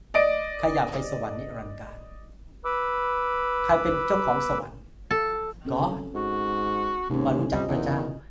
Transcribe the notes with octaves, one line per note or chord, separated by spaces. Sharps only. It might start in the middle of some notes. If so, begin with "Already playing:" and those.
D5 D#5 D7
B4 B5 D6 E6
A4
C4 C#4 A4
G#2 F#4
D#2 G#2 C3 C#4
C3 G3 F4 D#5
E2 D#3